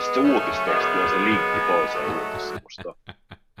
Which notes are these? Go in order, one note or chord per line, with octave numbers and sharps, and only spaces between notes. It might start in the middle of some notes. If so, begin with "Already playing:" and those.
Already playing: G#3 B3
F#2 C#3 A3 C#4
F#2 C#3 G#3 B3
F#2 C#3
G#2
B3
G#2 F#3 A3
D3 F#3